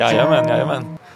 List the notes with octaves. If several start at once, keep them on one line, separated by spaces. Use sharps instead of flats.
D#3 E3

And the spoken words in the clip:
Jajamän, jajamän.